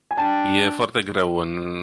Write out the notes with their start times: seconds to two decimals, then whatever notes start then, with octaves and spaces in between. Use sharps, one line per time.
0.11 G#5
0.17 D4 G5 A5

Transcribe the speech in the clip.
E foarte greu în,